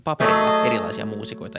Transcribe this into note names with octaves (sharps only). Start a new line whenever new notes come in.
F#3 A3 G#4 D#5 A5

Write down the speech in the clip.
paperilla erilaisia muusikoita